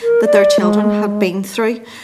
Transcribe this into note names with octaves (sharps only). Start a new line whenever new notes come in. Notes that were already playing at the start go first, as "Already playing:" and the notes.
A#4
D5
G#3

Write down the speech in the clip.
that their children had been through,